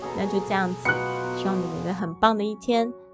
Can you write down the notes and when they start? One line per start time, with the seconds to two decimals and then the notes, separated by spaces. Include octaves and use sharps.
0.02 B2 G#4 A4 A#5
0.85 B2 B3 F4 G5 F#6 C#7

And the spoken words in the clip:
那就这样子，希望你们有个很棒的一天